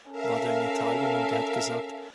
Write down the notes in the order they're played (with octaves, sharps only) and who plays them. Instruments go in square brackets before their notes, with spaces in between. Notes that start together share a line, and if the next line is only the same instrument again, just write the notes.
[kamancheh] C#4 A4 [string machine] A#4 E5 F5